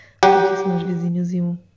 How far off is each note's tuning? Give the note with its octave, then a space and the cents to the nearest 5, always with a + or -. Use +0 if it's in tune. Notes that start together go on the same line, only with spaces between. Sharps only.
F#3 +40 G4 +0 F#5 +0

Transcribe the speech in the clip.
porque senão os vizinhos iam